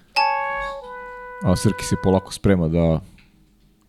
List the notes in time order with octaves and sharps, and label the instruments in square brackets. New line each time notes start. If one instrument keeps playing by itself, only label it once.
[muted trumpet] C#5 [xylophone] G#5 A5
[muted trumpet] B4